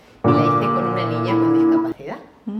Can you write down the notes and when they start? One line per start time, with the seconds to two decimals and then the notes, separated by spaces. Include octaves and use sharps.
0.24 A#2 D3 D6
1.29 E4